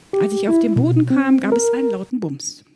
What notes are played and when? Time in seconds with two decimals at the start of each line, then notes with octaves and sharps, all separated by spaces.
0.13 G4
0.48 E4
0.76 B2
1.10 C4
1.52 A#4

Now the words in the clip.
Als ich auf den Boden kam, gab es einen lauten Bums.